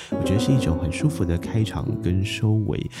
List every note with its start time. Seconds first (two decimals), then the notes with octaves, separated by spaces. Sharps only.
0.12 F#2 C#4
0.24 C4
0.36 B3
0.49 C4
0.56 F#2
1.00 E3
1.44 F#2
1.88 A2